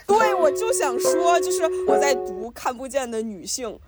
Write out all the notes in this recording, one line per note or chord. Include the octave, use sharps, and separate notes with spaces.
F#4 C5 E5 C6
C5 E5 C6
C#4 G#4 C#5 F#5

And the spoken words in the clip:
对，我就想说，就是我在读《看不见的女性》